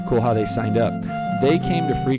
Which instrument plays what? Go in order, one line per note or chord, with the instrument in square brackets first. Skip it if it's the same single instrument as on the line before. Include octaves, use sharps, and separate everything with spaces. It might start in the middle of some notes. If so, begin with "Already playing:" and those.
Already playing: [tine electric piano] F3 G3 [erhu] F5
[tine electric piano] A3
G#2
C4
F3
A3
[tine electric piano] D#3 [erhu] F5
[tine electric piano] F#3
C3
[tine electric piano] C3 [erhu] F#5
[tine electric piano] D#3